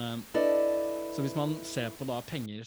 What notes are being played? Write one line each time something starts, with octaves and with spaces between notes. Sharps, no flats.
D4 E4 A4 B4 D5 D#5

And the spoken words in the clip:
eh, så hvis man ser på da penger